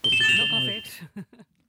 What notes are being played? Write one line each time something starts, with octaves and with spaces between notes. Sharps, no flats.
G7
E7
A6
F7
G7